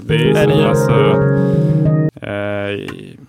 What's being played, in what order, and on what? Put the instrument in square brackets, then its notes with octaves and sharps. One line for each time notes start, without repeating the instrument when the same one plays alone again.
[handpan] D#3 A#4
G#3 G#4
F#4
C#3 G#4
C#5
G#3 A#4
C5
C#3 A#4
C5
C#3 A#4
G#4
F#3 A#4
C#5
C#3
F#3
D#3
D#3
D#3 D#5